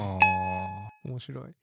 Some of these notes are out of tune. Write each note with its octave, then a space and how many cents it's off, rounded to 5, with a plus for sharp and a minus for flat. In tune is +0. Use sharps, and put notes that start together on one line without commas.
G#5 +45